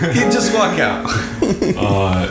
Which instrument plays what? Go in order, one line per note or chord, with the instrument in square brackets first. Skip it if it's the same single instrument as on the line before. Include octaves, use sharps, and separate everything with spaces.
[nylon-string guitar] A#3 C#4 G#4